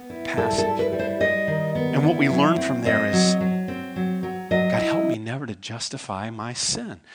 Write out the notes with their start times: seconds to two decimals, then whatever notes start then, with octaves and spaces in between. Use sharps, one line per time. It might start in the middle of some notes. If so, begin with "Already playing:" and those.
Already playing: B3
0.10 E4
0.37 G3 A4
0.58 A4
0.65 E4
0.79 B4
0.92 G3
0.99 C5
1.20 G3 D#5
1.48 D#3
1.75 B3
2.03 E4
2.30 F#3
2.58 C4
2.85 C4 D#5
3.13 F#3
3.41 F#3
3.68 C4
3.96 F#3
4.23 F#3
4.51 F#3 D#5
4.78 E4